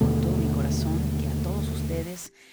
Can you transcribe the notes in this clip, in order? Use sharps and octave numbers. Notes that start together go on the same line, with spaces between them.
D#2 B2 D3 A3